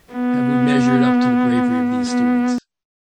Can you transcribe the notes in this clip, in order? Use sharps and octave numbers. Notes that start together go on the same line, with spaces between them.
B3
B3